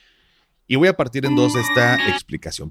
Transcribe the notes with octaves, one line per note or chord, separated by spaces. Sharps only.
D4 B5
C#4 D6 A#6
C#4 F#4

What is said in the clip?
Y voy a partir en dos esta explicación.